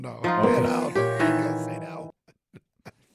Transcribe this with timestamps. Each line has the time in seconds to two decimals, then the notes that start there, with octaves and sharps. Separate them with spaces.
0.24 F3 D#4 F4 F#5
0.43 A#3 B3
0.95 A#2 G4 C#5
1.19 D#3 E3